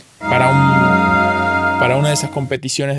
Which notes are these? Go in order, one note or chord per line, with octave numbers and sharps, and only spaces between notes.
F#2 F#3 G#3 D#4 F5 D#6 F6